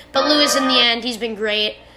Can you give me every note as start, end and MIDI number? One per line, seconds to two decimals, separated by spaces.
0.15 0.82 53
0.15 0.82 59
0.15 0.82 74
0.15 0.82 75
0.15 0.82 87
0.15 0.82 91